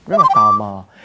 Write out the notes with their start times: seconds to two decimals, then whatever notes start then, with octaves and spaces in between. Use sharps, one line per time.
0.13 E5
0.18 D6
0.24 C6
0.29 G5
0.35 D6